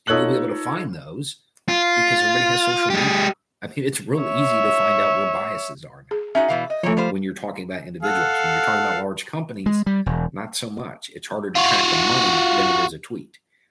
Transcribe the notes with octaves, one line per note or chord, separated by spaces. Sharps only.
D#4 F4 A4 C#5 F#6 F#7
F4
G#3 G4
C#5 E5
G#4
C#4 D#4 F#4 E5
B2 E3 F5
D#5
E3 F3 A3 A#3 C#5
G3 F4 C5
A4 F5 F#5
G#3
G3
E1
F4 F#4